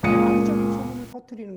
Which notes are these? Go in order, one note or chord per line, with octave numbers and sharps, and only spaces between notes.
C#2 A#2 D#6 C#7 D#7